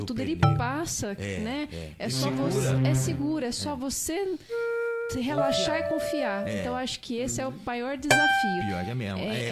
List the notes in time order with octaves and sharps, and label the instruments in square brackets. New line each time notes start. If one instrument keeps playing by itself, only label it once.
[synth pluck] A2 D3 G5 E6
[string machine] C3
[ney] A#4
[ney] D5 [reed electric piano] E5
[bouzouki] G5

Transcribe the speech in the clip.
Do tudo ele pneu. passa, É, né? é. É só segura. você. É seguro, é, só você se relaxar Confiar. e confiar. É. Então, acho que esse é o maior desafio. Pior é mesmo. É, É-